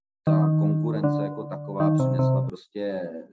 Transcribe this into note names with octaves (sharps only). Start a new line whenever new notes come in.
D#3
D3
D#3
C3
C3